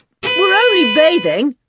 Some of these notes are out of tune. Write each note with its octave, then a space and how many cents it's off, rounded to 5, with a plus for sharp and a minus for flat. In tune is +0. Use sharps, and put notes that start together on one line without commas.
B4 +15